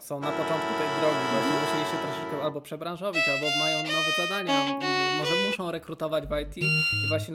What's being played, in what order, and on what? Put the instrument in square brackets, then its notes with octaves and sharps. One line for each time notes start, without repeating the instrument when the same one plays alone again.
[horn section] F#2 A2 E4 A#4 A5 B5
[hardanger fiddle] E5
F5
D#5
C#4
F#4
B4
[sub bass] G1
[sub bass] D#3 [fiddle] F6
[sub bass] G#2